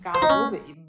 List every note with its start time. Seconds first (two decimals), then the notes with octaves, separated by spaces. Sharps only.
0.15 C5
0.22 D#4
0.30 C#4